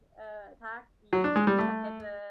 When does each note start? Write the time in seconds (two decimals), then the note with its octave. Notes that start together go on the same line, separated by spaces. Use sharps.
1.13 F#3
1.24 D4
1.36 G#3
1.47 G3
1.59 A3